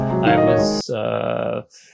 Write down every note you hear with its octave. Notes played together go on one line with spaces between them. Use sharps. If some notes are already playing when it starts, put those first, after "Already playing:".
Already playing: C3 G#3
F#3
D#3 F5
D#5
D#3 C#5
G#3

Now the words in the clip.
I was uh,